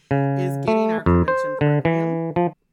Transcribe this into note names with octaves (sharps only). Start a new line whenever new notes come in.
C#3
A3
F2
C5
D3
E3
F3